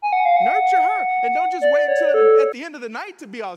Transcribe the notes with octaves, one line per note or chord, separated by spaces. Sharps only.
G#5
F#5
F5
F#5
D5
C#5
A4